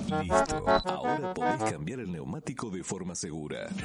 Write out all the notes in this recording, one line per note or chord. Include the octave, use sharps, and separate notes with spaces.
D#3
F#3 A3 C#4
D#3
F#3 A3 C#4
F#3
B3 D#4
F#3
B3 D#4
A2